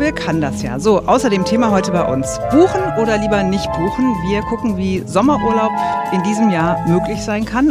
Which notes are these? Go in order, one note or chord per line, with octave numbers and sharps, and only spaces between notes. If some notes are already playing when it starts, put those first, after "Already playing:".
Already playing: A2 F3 B4
G#3
E3
G#3 A4 C5
C5
A2 B4 D5
C3 C5 E5
C5 E5
F2 D5 F5
G#5
F5
D3 E5 G#5
E2
E3 A5 C6
G#2
G#3
B2
G#3 G#5 B5
E3 F5 A5
F3 G#5
A5
E5 G#5
A2
G#3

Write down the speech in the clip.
will, kann das ja. So, außerdem Thema heute bei uns. Buchen oder lieber nicht buchen? Wir gucken, wie Sommerurlaub in diesem Jahr möglich sein kann